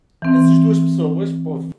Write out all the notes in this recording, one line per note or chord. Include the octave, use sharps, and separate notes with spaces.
E3 C4